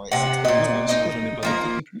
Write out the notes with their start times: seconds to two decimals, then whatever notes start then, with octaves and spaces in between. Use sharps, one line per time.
0.12 C3 F#5
0.45 A#2 D#5
0.89 D#4 D#5
1.43 F3 A#3 A#5